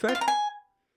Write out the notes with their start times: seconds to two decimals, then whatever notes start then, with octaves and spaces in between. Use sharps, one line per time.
0.08 F4
0.15 F5
0.21 A#5
0.28 G#5